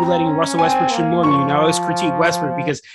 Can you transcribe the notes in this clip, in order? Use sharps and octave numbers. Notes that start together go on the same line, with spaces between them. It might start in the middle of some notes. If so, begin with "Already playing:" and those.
Already playing: C4 A#5
C#4
C4 G#5
A#3
F3 C#6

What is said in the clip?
be letting Russell Westbrook shoot more than you. Now I always critique Westbrook because